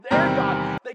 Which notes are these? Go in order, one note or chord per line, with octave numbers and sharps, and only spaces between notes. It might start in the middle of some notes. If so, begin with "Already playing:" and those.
E2 C3 D#3 G3 C4 A#5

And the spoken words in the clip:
their God. They